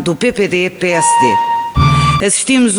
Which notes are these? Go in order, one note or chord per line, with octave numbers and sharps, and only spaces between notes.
A#5
D#2 C#3 D6